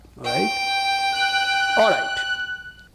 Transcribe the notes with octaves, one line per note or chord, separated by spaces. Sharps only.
G5
F#6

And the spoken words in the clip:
All right? All right.